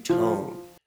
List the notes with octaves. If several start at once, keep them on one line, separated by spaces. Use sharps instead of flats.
F3